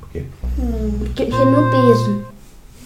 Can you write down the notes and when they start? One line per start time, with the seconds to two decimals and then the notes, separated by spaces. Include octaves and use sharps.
0.43 B1
1.33 A#2 C5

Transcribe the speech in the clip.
Okay. Hm. Es gibt hier nur Besen.